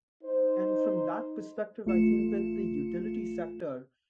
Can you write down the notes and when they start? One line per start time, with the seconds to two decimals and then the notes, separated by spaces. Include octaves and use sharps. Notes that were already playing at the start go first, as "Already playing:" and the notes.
0.24 D#4 C5
1.86 A1 A3 F4 C#7 E7